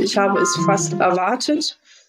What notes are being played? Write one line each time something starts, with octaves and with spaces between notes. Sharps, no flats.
B3
C6 D#6 F6 A6
D#3 F3 F#3 E4 C6
D#3 F4
G3 F4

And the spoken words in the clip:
Ich habe es fast erwartet.